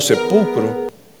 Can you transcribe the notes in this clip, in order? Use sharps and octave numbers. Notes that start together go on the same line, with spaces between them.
B3 G#4 A#4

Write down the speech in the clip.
sepulcro?